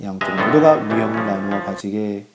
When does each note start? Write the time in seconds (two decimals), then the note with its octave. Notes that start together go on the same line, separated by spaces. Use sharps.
0.21 G2 G#3 D#5 E5 A#5
0.38 A2 D3 D#3 B3 C4 A4
0.90 F#2 B2 E3 G3
1.14 F3 C#4
1.51 F3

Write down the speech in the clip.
양쪽 모두가 위험을 나누어 가지게